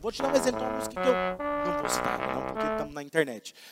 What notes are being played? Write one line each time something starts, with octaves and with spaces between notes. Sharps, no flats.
E2
A2
F#3
D4
B1
C2
A3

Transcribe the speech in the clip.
Vou te dar um exemplo de uma música que eu não vou citar ela não, porque estamos na internet.